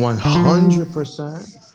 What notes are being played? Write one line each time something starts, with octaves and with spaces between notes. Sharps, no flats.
D3
F3
F3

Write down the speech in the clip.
One hundred percent.